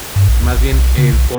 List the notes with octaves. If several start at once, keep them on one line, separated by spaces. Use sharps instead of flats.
G2
A#1
D2
A1
B1
C#3
B1